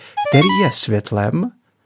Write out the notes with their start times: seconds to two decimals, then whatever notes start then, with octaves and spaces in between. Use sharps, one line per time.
0.17 G#5
0.25 D5
0.33 F5
0.41 C#6
0.49 B5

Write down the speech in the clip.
který je světlem